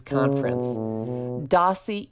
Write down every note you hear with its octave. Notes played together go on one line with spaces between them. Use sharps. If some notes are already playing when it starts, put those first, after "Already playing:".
C#3
B2
A2
B2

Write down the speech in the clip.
Conference. Dossie